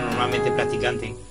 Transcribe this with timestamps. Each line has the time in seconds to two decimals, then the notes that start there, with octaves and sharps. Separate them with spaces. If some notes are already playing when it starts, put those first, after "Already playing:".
Already playing: B2 D#3 C#4 F#4 D#5 F#5
0.12 G#2
0.32 G#4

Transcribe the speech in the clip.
normalmente practicante